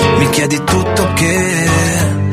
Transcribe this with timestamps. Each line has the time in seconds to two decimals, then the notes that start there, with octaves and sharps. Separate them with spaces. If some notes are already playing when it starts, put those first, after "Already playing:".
Already playing: A#4
0.22 F3 A3
0.54 D3
0.86 F3 A3